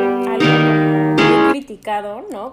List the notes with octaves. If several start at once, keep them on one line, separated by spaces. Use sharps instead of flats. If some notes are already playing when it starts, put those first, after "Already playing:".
Already playing: G3 B3 G4
D#3 G3 A#3 D#4
E3 G#3 C#4 G#4